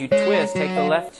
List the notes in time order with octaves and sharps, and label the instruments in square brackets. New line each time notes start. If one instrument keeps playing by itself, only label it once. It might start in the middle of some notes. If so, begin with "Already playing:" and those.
[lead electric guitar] G#3 [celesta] C#5
[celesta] A#5
[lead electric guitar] F#3 [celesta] F#4
[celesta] F5